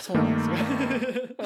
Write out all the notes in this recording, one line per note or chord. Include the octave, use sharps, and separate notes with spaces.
G2 D#3 A3 A#3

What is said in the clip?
そうなんですよ。